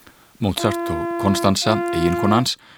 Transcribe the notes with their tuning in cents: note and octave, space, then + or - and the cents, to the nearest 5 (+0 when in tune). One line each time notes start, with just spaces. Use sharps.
F4 -40
F4 -15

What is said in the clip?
Mozart og Konstanza, eiginkonans,